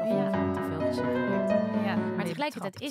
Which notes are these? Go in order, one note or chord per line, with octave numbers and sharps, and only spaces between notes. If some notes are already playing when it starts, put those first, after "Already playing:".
Already playing: E5
G3
F#2
F#2
B2 D#5
B4
B2
C5
G3
E5
A2 D#5
A2
F#3